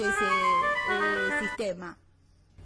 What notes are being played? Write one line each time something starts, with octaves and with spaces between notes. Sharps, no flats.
G4
G#4
C#6
C6
D5
B5
F#4
D#4
B4
D4
B5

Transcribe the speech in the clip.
ese eh, sistema?